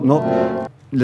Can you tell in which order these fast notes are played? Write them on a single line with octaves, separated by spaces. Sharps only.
A3 F#2 A#2 C4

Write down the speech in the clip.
no, le